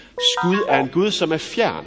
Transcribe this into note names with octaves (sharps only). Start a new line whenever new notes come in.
B4 A#6
F#5 A#5 B5 D#6 F6 G6
C6 C#6 G#6 A#6
A#4 D5 F5 F#5 G#5 A5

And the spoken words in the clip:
Gud er en Gud, som er fjern.